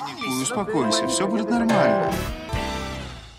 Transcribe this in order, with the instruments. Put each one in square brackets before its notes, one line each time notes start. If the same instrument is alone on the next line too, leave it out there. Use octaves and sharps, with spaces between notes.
[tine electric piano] D6
E4 F4 C5
[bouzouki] C3 E3 G3